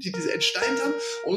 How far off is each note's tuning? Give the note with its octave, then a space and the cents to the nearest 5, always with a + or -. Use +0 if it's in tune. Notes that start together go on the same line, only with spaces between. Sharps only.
A#4 -5
A#4 +0